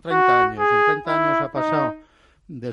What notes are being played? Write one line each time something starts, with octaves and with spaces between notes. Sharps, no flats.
F#4
G#4
E4
D#4